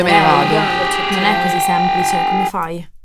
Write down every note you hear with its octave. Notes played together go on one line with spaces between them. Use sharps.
G4 G#4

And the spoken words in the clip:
e me ne vado. Io non lo accetterei. Non è così semplice, come fai?